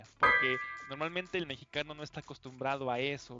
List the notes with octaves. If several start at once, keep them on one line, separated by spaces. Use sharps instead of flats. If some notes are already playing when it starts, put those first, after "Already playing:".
D6 G6 G#6 B6 C7